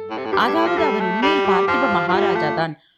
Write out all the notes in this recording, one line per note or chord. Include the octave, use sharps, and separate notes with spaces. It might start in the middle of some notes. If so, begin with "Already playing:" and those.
Already playing: A4
A2
C3
A2
G2 G4
G2
A2
F3
G3 A4
A3
G3
G4
F3 F4
F4
F3
G3 F4
A3